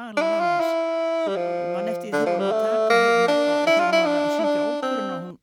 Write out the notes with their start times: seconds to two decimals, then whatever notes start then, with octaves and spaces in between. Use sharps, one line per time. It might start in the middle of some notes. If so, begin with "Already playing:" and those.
0.17 D4
0.21 E4
0.40 F4
0.60 E4
1.28 G3
1.36 F3
2.13 D3
2.26 F3
2.39 G3
2.51 A3
2.90 A#3
3.28 D4
3.67 E4
3.80 F4
3.92 E4
4.06 D4
4.39 E4
4.44 D4
4.82 C4